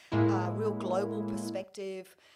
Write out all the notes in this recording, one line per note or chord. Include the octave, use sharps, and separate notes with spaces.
A2 G#3 A#3 E4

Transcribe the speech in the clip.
uh, real global perspective,